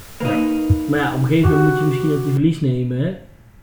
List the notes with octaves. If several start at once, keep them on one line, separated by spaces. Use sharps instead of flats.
A#3 D#4 B4
F#4 G4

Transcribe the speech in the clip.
Ja. Maar ja, op een gegeven moment moet je misschien ook je verlies nemen.